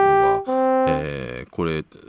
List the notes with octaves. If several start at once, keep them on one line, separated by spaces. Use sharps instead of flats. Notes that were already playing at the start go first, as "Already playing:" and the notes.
Already playing: G4
C4